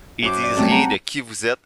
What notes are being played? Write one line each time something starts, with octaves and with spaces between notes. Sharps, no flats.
F#2 F#4 C5 D6 F#6
D5
F#3 G3 A3 C4 C#4 A4
C4 F#5 A#5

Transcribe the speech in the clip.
Ils disent rien de qui vous êtes.